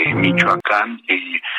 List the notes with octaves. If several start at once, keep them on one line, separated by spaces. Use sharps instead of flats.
D3
A#2
F3